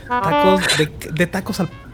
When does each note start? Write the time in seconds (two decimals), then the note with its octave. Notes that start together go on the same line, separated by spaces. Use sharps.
0.10 B3
0.21 G3
0.31 D4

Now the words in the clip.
Tacos de, de tacos al.